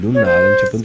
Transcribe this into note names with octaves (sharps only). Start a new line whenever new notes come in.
C#5
C5